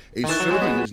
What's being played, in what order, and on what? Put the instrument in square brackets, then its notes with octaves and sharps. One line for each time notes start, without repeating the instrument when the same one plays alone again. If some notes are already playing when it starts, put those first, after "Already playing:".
[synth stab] D#3
[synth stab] E3 [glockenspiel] C#6 F#6 A6 E7
[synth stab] F#3
G#3
B3